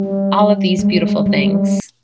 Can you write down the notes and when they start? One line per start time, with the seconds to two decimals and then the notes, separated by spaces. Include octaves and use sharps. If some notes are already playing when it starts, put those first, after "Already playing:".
Already playing: G3
0.79 G#3
1.26 G3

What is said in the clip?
all of these beautiful things.